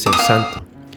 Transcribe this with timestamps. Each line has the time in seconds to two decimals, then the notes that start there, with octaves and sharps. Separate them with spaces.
0.06 D6
0.13 D#6
0.19 F5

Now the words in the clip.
ser santo.